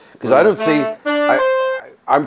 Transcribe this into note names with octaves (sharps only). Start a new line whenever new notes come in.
A2
A3
D4
C5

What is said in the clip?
Because I don't see, I, I I'm